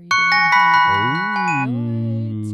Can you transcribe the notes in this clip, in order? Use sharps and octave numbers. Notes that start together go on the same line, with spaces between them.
C#6 F#6 C#7
G#5 A#6
B5 F#6 B6
B5 F#6 B6
B5
F#6
G#5
D#7